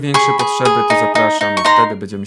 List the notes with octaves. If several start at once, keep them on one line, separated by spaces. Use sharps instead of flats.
G#4 B5 C#6
G#4
G#4
D#4
D#4
D#4
C#6
D#4 A#5 C6